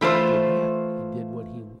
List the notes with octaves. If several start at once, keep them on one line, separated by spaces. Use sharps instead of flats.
E3 A3 F4 C5